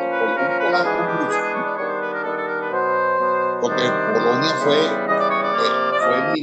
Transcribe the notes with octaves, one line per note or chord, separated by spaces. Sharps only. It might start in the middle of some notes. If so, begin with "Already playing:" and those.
Already playing: F3 A#3 C#4
B4
F3 A#3 C#4 A#4
A#4
B4
A#4
E3 G#3 B3 D4 G#4
G4
E3 G#3 B3 D4 G#4
G#4
C#5
D5
D#3 G3 B3 D4 C#5
C5
B4
A#4
D#3 G3 B3 D4 A4
A4
A#4
B4
B2 F#3 B3 C5
B2 F#3 B3
C3 D#3 G3 B3 D4 C5
C3 D#3 G3 B3 D4
C#3 E3 G3 B3
C#3 E3 G3 B3 D#5
D5
C#5
D5
C3 F3 A#3
D5
C3 F3 A#3 D#5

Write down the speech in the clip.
un polaco, un ruso. Porque Polonia fue, eh, fue